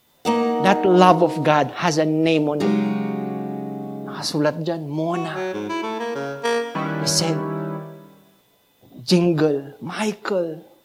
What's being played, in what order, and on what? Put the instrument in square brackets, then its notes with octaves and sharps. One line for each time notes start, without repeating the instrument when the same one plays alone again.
[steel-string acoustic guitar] A#3 D#4 F#5
C#3 F#3 G#3 D#4 F#4 G4
[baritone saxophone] F#4
F#3
G#2
E4
A3
A#3
C#3
A#3
[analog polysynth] D#3 G3 C#4 E4 B4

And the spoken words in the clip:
That love of God has a name on it. Nakasulat dyan, Mona. He said, Jingle, Michael,